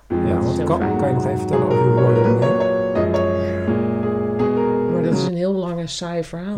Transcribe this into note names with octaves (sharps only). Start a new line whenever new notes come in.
F2 F3 G#3
G#2 F#3 F#4
G#2 F#3 G#4
A#4
C#5
B4
A#4
A#2 F#3 B4
C#5
C#5
F#2 F3 G#3 D#5
C#5
A#2 G#3
G#4
B2 G#3 G#4
A#4
C#3 F#3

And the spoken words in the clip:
ja dat want is heel kan, fijn. kan je nog even vertellen over de Royal Mail? Maar dat is een heel lange saai verhaal.